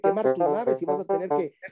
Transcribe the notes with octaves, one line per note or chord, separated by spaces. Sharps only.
G3
C3
F3
D3
C3
D3
G3
D3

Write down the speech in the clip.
quemar tus naves y vas a tener que,